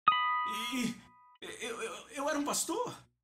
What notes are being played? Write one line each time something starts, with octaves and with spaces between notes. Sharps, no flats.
B5 D#6